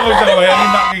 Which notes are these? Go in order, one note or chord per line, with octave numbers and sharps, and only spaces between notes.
F5 F#5 B5 C6 D#6 E7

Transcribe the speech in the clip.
nggak bisa ngebayangin mak kayak